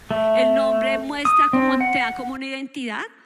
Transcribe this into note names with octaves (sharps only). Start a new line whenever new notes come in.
A3
D#6
C4
F#5